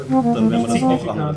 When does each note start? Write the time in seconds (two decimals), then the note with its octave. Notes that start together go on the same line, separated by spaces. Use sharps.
0.08 C4
0.22 A#3
0.37 A3
0.51 A#3
0.65 A#3
0.80 C4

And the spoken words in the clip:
dann werden wir das auch anhören.